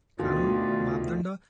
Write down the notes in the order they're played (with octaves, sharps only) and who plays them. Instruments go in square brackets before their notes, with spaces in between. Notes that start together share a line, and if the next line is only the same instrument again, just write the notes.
[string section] D2 [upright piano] B2 [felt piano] D#3 [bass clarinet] F4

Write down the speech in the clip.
कानून मापदण्ड